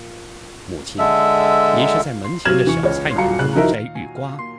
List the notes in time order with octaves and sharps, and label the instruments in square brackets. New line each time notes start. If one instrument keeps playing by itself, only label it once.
[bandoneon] D3 G#3 A4 E5
[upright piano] C3 F#3 F6 G#6 E7 F#7
E3
C#2 C#5
D#1 F#3 F5 A#5 C#7
C#3 F#6
F3 D#4 E4 F#4 A#4 E5